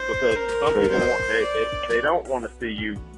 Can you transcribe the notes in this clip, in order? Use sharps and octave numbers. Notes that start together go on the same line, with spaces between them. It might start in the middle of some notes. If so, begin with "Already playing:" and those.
Already playing: C5
A#4
C5
D5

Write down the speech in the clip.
Because some people want they, they they don't want to see you